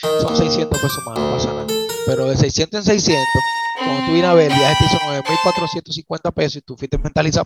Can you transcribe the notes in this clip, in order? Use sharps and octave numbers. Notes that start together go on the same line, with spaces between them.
D#3
D#2
C5
D6
D2
A4
A#4
A#5
C4
G5 B5
C5 A5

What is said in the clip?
son 600 pesos más, no pasa nada. Pero de 600 en 600, cuando tú vienes a ver, el viaje te hizo 9.450 pesos y tú fuiste mentalizado